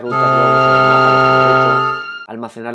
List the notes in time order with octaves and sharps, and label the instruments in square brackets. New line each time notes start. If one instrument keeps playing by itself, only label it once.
[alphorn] C3 [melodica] G#4 A4 [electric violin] F6